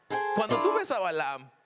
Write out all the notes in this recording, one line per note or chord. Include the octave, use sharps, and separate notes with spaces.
G#4 A4 C5 G5 G#5
D4 E4 F4 A4 D5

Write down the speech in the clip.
cuando tú ves a Balaam